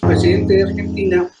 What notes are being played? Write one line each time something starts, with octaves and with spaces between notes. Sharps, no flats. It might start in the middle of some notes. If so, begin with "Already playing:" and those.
F2 G#2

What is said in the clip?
presidente de Argentina,